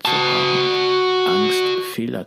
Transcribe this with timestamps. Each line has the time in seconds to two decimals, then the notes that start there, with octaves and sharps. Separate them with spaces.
0.05 F#4 A5